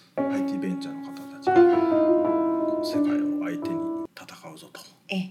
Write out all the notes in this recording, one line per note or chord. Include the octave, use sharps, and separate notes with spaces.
C#4
F#4
F4
E4
D#4
F4
E4
D#4
D4
E4